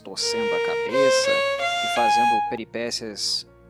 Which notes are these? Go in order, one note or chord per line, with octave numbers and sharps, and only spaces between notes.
A#4
C5
C#5
F5
G#5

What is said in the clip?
torcendo a cabeça e fazendo peripécias